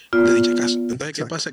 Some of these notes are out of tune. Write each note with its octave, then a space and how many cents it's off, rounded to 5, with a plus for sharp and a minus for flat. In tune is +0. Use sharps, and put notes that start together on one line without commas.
B3 -20 F4 +0 D5 -35